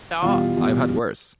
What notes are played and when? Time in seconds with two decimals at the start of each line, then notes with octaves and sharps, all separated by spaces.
0.22 E2 B2 G3 F4
0.57 E2 B2 G3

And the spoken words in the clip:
Ja. I've had worse.